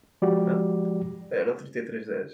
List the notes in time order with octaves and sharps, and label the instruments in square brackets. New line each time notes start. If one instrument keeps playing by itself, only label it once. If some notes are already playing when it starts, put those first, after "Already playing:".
[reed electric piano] F3 G#3 F#4 G4 D5